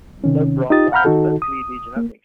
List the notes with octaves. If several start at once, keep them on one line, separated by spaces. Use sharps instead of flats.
C3 D#3 C#4
D#4 F4 G4 D#6 A6
F5 F#5 A#5 B5 F6 G6
D#3 D#4 F#4 A4
D#6
A#3